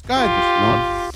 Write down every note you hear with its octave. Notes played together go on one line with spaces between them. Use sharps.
F4 G4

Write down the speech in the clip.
skaidrs. Nu. Labi.